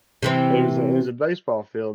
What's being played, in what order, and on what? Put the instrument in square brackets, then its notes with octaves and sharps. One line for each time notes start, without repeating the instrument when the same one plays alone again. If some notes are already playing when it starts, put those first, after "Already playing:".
[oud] C3 E3 C4